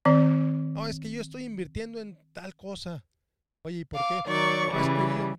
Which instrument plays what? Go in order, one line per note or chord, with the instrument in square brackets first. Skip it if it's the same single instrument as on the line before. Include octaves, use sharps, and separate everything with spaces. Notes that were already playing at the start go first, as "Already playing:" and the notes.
[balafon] D#3 C4 D5
[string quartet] F5 D6
D#3 F#3 D5 C#6
C#3 E3 G3